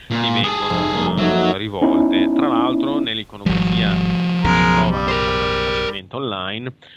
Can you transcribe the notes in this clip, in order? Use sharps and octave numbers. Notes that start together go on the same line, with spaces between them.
A#2
G#4 A4
F1
G3 A#3
F#3 D#4 A4 E5
B3 C#4 D#4 E4
G#1 F3 G3 F#4
B1 F#2 C#3 G#3 A#4
G3
A#4 C5